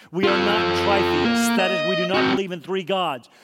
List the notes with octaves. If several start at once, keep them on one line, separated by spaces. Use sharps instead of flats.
F4 A4
A#3
D#5
C4 F#4